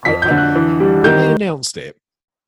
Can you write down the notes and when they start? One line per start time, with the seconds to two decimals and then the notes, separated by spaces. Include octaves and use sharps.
0.05 F2 B6
0.22 G6
0.30 D3
0.38 F#6
0.55 E3
0.80 G3
1.04 D#3 G6